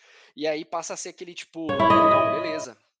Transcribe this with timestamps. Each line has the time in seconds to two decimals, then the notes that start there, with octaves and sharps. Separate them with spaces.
1.69 C#5
1.80 E4
1.90 D#5